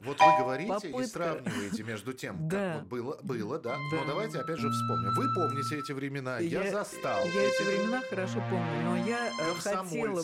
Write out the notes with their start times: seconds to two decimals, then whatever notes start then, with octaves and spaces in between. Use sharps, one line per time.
0.20 D#5 G5 B5
3.66 C6
3.92 D#3
4.32 E6
4.58 A#2 E6
6.86 C5
8.08 A#2
8.86 C6